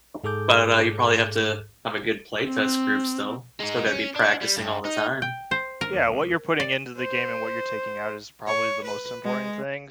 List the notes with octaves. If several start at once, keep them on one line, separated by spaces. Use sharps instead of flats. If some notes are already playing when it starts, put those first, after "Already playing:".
G#2 G#4 A4 D6 G6
C4
G#3 D#4
C#4
D4
G3
G2
D#4
G5
C5
A#4
D5
C5
C#5
B4
G#3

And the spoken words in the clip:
But uh, you probably have to have a good playtest group still. You still gotta be practicing all the time. Yeah, what you're putting into the game and what you're taking out is probably the most important thing.